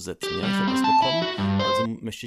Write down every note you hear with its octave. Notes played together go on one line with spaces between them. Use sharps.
G4
G3
C4
A5
E4
F#4
G2
C5